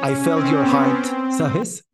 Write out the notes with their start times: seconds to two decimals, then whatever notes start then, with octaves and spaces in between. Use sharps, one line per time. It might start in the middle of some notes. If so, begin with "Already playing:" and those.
Already playing: C#4
0.36 C4
0.65 B3
0.93 C4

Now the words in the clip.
I felt your heart, ¿sabes?